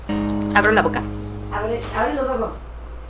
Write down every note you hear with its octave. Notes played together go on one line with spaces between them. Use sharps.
G#2 G#3 D#4 D5 A#5